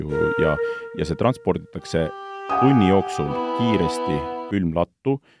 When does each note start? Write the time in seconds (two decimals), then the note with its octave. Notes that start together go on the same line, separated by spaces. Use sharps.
0.10 A#4
1.81 G4
2.49 F#5 G#5 D#6
3.26 B3 E4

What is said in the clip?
ju, ja, ja see transporditakse tunni jooksul kiiresti külmlattu,